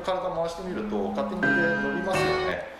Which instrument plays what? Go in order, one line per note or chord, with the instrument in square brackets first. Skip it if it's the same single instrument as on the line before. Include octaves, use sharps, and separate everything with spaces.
[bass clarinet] G#3
[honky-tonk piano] C#3 [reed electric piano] G6
[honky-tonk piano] D#2 D5 E7 [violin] F#4